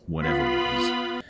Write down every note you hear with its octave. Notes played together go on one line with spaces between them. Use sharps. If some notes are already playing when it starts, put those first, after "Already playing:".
B3 F4 B5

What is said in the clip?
whatever was.